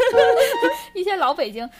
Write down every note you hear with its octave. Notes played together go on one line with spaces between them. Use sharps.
A#4 F#5
A#5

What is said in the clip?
一些老北京